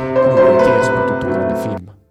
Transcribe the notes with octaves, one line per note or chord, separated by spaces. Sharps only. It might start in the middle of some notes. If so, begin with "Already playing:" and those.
Already playing: C3
C5
F#3 A3 C5
B4
C3 B4
F#3 A3